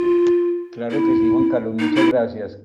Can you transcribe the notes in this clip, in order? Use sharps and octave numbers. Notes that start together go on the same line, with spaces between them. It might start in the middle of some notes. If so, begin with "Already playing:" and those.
Already playing: F4
E4
D#4
E4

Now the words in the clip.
Claro que sí, Juan Carlos, muchas gracias.